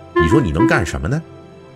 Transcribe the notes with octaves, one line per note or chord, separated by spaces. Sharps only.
F4
E4
E4
F4